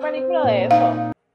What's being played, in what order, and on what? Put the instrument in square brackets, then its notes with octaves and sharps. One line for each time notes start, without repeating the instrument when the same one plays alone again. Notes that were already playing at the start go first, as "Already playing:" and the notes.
Already playing: [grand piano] C4
C4
A#2
[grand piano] D#4 [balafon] F5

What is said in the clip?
película de eso?